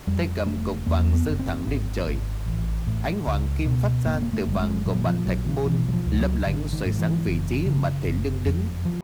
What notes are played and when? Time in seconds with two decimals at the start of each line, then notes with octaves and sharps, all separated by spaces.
0.07 F2 G3
0.46 F1 A3
0.86 E2 A#3
1.14 B3
1.27 F#1
1.39 C4
1.67 G#1
2.06 G#1
2.46 A1
2.87 A2
3.27 C#2
3.66 B2
4.06 F#1 A#3
4.15 B3
4.22 A#3
4.33 A3
4.46 F#1
4.52 G3
4.60 G#3
4.86 A#2 F#3
5.06 F3
5.26 A#1 F#3
5.46 D#3
5.66 B2 E3
5.88 F#3
5.93 F3
6.06 C#2
6.20 F#3
6.45 G#1 D3
6.73 D#3
6.86 G#2
6.99 E3
7.26 F#1
7.66 C#3
8.06 F#1
8.46 F2
8.85 F3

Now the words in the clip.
Tay cầm cục vàng dơ thẳng lên trời. Ánh hoàng kim phát ra từ vàng của bàn thạch môn, Lấp lánh soi sáng vị trí mà thầy Lương đứng.